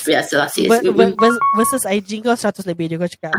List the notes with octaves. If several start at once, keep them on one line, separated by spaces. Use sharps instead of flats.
C#6
F6
C#6